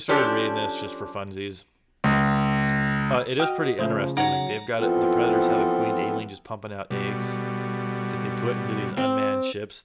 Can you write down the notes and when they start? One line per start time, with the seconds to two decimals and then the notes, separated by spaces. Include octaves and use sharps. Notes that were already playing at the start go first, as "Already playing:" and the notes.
0.09 F3 C#4 D4 G4 A4
2.04 C#2
3.40 F#4 D#5 G5 F6
3.79 C#3 F3 A3 C5
4.17 F#3 D#4 C#5 F#5 A#5 D6
4.76 E3 F3 B3 C4 F4 A4
6.91 B2 G3
8.97 C4